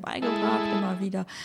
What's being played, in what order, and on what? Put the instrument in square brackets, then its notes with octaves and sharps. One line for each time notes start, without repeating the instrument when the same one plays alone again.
[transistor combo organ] G#3 E4 A4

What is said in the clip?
beigebracht, immer wieder